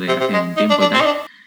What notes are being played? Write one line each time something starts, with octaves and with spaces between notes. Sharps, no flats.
C3
C3
G#3
D#4
D4
D4
C4
D#4
D4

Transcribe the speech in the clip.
de hace un tiempo y tal,